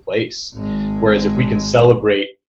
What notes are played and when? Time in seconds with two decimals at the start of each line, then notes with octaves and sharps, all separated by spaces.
0.54 G#1 G#3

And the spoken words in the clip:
place. Whereas if we can celebrate